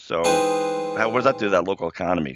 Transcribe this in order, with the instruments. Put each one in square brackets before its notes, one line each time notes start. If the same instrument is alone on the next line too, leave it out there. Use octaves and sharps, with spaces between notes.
[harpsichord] E3 G#3 C4 D#4 B4 C5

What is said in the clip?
So, how what does that do to that local economy?